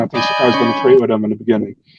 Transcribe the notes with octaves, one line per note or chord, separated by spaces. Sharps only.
D5 D#5 G#5 B5 G6
C#4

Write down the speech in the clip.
I think Sakai is going to trade with him in the beginning.